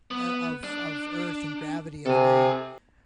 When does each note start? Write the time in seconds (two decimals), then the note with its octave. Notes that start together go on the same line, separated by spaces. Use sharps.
0.11 B3
0.64 D4
2.06 C3 A4 G#5